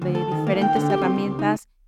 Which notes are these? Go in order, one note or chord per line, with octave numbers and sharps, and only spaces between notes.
D2
A4
D#3
A#3
G5
D3
G4
C4
C#2
D#4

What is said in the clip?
De diferentes herramientas,